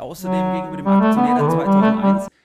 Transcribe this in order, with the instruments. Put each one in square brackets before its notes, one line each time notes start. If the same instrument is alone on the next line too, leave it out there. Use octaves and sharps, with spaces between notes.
[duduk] F#3
G3
A3
B3
B3
D3
E3
G3
A3
G3